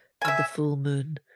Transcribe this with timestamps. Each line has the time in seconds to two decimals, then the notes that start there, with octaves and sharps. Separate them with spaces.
0.22 G#5
0.25 E6
0.28 E5